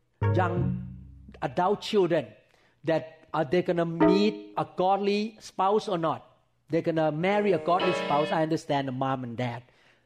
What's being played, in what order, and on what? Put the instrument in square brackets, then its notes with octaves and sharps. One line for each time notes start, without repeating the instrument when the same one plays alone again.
[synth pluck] G#2 A#4 C#5
C2 F#2
[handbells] D#4 G#4 E5
[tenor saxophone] D#3
[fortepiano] E4 G#4 C#5 [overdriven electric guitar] D5 B5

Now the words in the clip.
young adult children that are they gonna meet a godly spouse or not they're gonna marry a godly spouse I understand the mom and dad